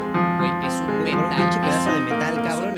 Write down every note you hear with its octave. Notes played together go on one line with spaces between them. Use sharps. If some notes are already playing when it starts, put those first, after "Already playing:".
Already playing: F3 G#3 C4
F3
F3
C4
G#3
F3
F3
C4
D#4
A#3
A#3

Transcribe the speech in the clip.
Güey, es un metal. Por un pinche pedazo de metal, cabrón.